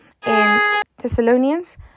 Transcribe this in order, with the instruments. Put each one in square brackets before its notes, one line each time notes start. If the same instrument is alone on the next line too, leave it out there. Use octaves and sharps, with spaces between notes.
[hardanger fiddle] G#4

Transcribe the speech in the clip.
in Thessalonians,